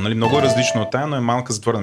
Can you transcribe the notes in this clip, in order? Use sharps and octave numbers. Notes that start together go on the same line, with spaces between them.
A5
C#5
F5
E5
D5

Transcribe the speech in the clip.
Нали? Много е различно от тая, но е малка затворена.